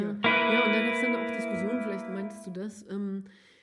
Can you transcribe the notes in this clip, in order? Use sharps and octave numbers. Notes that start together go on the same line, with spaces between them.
A#3 E4 B4